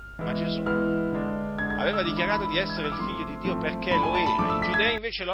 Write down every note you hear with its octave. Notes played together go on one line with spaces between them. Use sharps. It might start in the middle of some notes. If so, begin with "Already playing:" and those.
Already playing: F6
E3 G#3 B3 E4
E3 G#3 B3 E4 F6
D3 G#3 D4
D3 G#3 D4 G#6
G#6
F6
E6
E3 G#3 D4 D6
B5
B5
B5
E3 G#3 D4
G#6
F6
E6
D6
F3 A3 C4 C6
F3 A3 C4
F3 A3 D4 B5
G#5
A5
B5
F3 A3 D4 D6
E6
B6
G#6